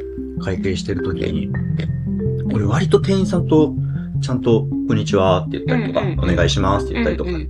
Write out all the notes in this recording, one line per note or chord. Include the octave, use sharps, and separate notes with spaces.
C4
F3
G#3
F3
C4
F3
G3
C3
D#3
C3
G3
C3
G#3
C3
D#3
C3
G#3
C3
C4
C#3
F3
C#3
C4
C#3
C#4
D#3
G#3
D#3
C#4
D#3
C4
C#3
F3
C#3
C4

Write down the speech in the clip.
会計してるときに、俺割と店員さんと、ちゃんと、こんにちはって言ったりとか、お願いしますって言ったりとか、